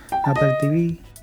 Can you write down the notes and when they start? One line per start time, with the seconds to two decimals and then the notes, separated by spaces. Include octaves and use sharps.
0.12 G5
0.24 A5
0.36 D#5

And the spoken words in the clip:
Apple TV,